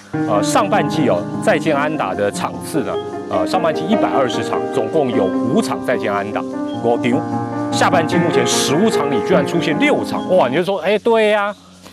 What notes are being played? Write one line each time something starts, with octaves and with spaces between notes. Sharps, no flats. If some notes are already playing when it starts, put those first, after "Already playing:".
D#3
D4
D#3
G#3
D#3
D#3
G#3
D#3
C4
F4
F4
F3
F3
G#4
G#4
F4
D#4
A#3
G4
D#4
G4
A#3
G4
G4
G3
C4
C4
G3
G4
G3
G3
C4
D4
A#2
D4
A#2
A#2
D4
A#2
A#2
F3
G#4
A#3
A#3
G#4
G#4
F3
D4
G#3
C4
G#3
G#3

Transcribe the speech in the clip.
呃，上半季哦，再见安打的场次呢，呃，上半季一百二十场，总共有五场再见安打，我丢。下半季目前十五场里居然出现六场，哇！你就说，哎，对呀。